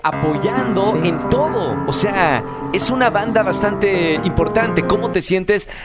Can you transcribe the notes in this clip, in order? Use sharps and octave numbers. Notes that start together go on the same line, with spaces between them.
C#2
G3
B2
C#2
C#2
G3
F1
C#3
F2
F1
F1
C#3
C2
D#3
C3
G3
C2
D#3
A#2
G#3
F3
C4